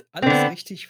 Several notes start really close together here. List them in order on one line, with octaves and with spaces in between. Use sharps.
C4 D3 B3